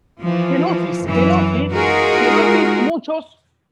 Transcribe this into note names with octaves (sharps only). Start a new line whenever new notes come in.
E3 F3
F#2 E3
G#3 D#4 F4 F#4 G#4 A#4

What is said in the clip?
kenosis, kenosis, kenosis, muchos,